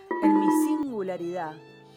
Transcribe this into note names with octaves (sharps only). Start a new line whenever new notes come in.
F4
D#4
F4
F4